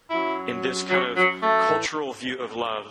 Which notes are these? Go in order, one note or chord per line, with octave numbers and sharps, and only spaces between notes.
F#2 F#3 E4
F#3
F#3
A3
A2 E3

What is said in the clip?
in this kind of cultural view of love.